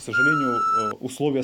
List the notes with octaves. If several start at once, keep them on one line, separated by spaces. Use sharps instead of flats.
F6
E6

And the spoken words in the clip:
сожалению, э, условия